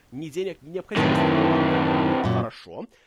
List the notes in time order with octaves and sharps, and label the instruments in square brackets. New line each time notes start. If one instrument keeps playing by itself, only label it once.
[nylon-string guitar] F#2 A2 D#3 [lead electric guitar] C3 E3
[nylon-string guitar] F#2 A#2 F#4